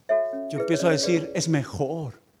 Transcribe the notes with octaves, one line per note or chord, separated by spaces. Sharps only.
F#4 A4 C#5 E5
C#4
E4 G#4 B4
C#5
C#4 D5
C#5
G#4 B4 D5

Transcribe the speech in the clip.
yo empiezo a decir, es mejor